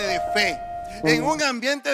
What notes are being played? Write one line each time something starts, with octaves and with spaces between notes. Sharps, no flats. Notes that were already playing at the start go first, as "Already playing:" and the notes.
Already playing: D#5
F5
F5
F5
D#3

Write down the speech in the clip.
de fe. En un ambiente